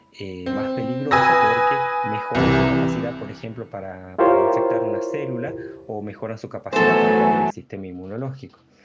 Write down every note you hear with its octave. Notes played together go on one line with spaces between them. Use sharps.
C4
B4 G#5 D#6 E6 A#6
C2 C3 E3
E4 F4 G4 A#4 C5 C#5
E3 F#3 A3 B3 A4 C5 G#5